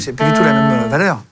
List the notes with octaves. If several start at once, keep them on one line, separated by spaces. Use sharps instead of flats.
A3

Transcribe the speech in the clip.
c'est plus du tout la même euh, valeur.